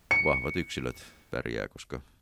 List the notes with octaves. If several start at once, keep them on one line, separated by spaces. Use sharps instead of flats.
C#7